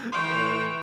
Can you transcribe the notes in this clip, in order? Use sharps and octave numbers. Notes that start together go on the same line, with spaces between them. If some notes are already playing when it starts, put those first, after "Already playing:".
E3 G5 C6 C#6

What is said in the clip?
Äh,